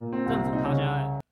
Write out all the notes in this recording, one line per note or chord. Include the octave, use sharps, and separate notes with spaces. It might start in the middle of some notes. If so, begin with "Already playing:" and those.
Already playing: A#2
C4
C2
C4
D#4
C#3 C#4